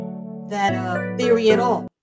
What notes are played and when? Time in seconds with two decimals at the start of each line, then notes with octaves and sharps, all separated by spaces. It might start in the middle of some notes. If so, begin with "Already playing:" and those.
Already playing: D3 F#3 A3
0.68 A2 F#3 B3 C#5 E5
0.95 B4 D5
1.22 A4 C#5
1.50 A2 F#3 B3 G4 B4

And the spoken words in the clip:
that uh, theory at all.